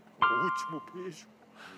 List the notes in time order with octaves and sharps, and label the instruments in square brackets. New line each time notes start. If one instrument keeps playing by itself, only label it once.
[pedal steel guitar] C6 D6 F6